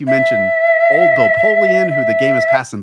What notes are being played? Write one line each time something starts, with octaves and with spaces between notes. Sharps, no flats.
E5
E5